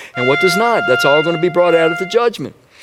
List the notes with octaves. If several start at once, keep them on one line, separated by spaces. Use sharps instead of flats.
F5
F5
F5